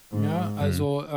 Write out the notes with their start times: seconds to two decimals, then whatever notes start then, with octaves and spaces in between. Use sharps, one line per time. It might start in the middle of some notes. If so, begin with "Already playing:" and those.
0.12 G#2